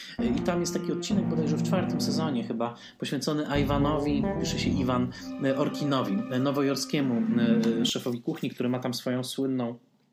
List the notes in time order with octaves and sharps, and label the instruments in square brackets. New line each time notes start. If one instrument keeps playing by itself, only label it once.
[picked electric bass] D1 A#1 G#3 A#3
F3
A#2 E3 F3 A#3
A#2 G3 B3
[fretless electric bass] G#1
A1
C#3
D3
D2
G3
E3
D1
F#2
[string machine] C4 D5 D#6
D#3 F#3 A3 B3 C4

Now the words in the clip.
E, I tam jest taki odcinek bodajże w czwartym sezonie chyba, poświęcony Iwanowi, pisze się Iwan e, Orkinowi, nowojorskiemu szefowi kuchni, który ma tam swoją słynną